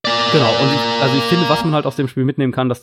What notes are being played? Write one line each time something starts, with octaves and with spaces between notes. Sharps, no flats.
A#3 D5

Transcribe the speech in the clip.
Genau, und ich, also ich finde, was man halt aus dem Spiel mitnehmen kann, dass